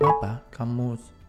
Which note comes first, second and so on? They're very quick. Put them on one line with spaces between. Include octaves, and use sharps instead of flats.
A4 C#6 B5 G#5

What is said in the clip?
apa-apa. Kamu